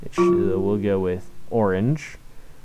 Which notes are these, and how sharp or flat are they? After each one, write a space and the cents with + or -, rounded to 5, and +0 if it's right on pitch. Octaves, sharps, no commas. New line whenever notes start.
F#3 -25 F4 +0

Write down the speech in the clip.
It sh- uh, we'll go with orange.